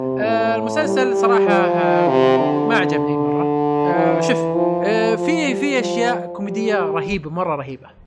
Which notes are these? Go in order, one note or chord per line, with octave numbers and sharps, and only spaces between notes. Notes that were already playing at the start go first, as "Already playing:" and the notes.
Already playing: C3
A2
G3
F3
C3
D3
E3
F3
F3
G3
F3
G3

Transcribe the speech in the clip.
آه المسلسل صراحة ما عجبني مرة. آه شوف آه في في أشياء كوميدية رهيبة مرة رهيبة.